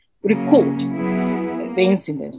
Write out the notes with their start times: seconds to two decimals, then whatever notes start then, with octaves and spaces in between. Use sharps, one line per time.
0.25 C#3 F#3 A#3 C#4
0.94 F#3 B3 E4 G#4
1.62 A#3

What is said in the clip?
record the incidents.